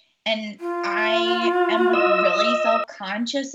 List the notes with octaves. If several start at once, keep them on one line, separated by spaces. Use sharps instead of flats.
F4
D#5 E6